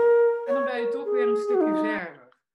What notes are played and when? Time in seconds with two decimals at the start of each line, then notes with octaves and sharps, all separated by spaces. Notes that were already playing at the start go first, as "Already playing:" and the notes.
Already playing: A#4
0.47 C#5
0.76 A#4
1.05 G#4
1.47 G#4
1.54 F#4
1.61 D#4